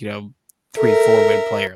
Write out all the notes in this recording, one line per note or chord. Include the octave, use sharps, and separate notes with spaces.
A4 A#4 E5